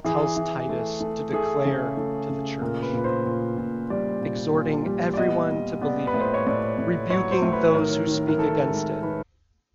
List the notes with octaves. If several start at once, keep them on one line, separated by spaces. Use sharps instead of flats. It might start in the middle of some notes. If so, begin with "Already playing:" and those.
E3 G#4
E3
A3
A3
A3 G#4
C#3
A3
C#3
A#2 A#4
B4
A#2 B4
C5
A#2
A#2
G3 D5
A#2
A#2
G3
D5
B3 D#5
B3
B3 D5
B4
A2
C5
C#5
A2 D5
A2
F#3 C#5
C5
A2
B4
D#3 A#4
D#3
A#4
D#3 A4
G#3
D#3 B4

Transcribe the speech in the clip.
tells Titus to declare to the church, exhorting everyone to believe it, rebuking those who speak against it.